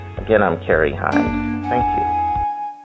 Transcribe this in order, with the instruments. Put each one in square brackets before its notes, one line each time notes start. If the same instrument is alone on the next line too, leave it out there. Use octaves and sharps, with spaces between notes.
[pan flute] A#3 [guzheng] D4
[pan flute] F#5 [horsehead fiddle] G#5